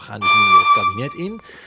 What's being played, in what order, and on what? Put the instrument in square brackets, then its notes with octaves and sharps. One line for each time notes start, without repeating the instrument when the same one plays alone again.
[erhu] D6